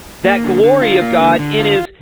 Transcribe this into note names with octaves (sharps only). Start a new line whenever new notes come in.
A#3
D3
D3
F4
A#3
D3
D3
F4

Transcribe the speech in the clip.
that glory of God, in his